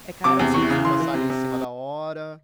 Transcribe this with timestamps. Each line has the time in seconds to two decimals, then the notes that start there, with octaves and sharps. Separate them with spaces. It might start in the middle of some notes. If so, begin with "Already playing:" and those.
0.24 C3 D6
0.39 E2
0.54 E3 C#6
0.70 C#3
0.85 E3 C6
1.00 E3
1.14 C3
1.30 C3